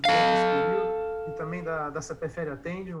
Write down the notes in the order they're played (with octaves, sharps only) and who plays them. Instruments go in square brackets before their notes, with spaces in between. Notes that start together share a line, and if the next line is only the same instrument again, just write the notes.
[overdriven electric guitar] A4 F5